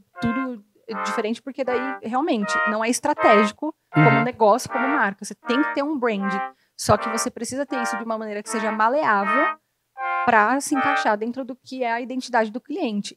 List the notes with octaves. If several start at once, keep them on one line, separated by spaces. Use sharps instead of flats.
F4 C5 F5
G3 D4 A4 C5 D#5
G3 D4 G4
F4 A#4 D#5
D#4 A4 C5 D#5
D#4 A4 C5 F5
A3 D4 G4 A#4 F5
A#3 D#4 A#4 D5 F5
C4 G4 C5 G5
A3 C4 G4 A#4 D5
F4 A#4 D5 G5
A3 D#4 A4
A3 D#4 A4 D#5
F4 C5 G5
D4 A4 D#5 G5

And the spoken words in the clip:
tudo diferente, porque daí realmente não é estratégico como uhum. negócio, como marca. Você tem que ter um branding. Só que você precisa ter isso de uma maneira que seja maleável para se encaixar dentro do que é a identidade do cliente.